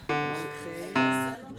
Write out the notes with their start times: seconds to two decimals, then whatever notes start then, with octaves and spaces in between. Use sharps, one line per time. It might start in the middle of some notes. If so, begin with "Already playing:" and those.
0.09 D3
0.96 C3